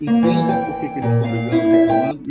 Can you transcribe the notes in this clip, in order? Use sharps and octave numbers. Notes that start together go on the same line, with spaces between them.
A#3
E3
G5
A#2
F5
E4
E5
G5